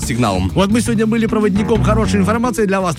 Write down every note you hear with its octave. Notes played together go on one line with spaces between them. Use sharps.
D2
D#2
G#2
C#3
B3
D#2
B1
F#2
E4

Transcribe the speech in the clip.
сигналом. Вот мы сегодня были проводником хорошей информации для вас.